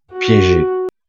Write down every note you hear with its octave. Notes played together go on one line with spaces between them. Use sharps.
F#4